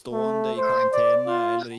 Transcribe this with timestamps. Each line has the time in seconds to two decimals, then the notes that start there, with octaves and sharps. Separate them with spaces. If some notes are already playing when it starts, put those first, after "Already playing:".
0.13 A3
0.58 C5
0.93 D5
1.27 F4